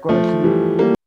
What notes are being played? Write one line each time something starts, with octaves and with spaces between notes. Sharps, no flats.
F3 A3
E3 G3
G3 A#3